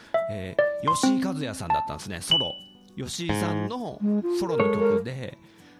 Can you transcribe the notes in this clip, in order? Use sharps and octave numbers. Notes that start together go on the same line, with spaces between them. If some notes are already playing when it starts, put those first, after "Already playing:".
E5
D5
C6
C4
A5
F#7
G#2
G#3
F4
A#4
G#3 A4 C#5
A#4